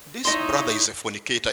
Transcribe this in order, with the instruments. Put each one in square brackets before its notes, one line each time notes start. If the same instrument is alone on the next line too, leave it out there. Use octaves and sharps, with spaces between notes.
[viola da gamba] D#4 E4 C#5 [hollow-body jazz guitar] D#5 A5 C6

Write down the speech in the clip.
This brother is a fornicator.